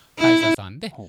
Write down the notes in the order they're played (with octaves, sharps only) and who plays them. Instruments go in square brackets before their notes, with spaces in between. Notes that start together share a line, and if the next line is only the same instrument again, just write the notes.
[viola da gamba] E4